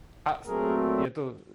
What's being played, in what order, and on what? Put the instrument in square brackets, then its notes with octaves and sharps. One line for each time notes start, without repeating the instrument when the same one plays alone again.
[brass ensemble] A#2 F#3 A3 C4 G#4 A#4